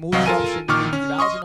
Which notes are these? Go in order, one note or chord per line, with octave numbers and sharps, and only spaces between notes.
C2 F#3 C4 F#4 D#5 F5
F4 A4 A#4 G#5 D#7
A#1 A#2 D#3 C#6 D6 F6
C#4
D#5 C6 C#6 D#6